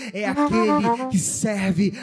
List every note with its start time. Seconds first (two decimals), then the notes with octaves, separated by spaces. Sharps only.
0.24 C4
0.35 D4
0.50 F4
0.66 D4
0.82 A#3
0.97 C4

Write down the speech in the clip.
é aquele que serve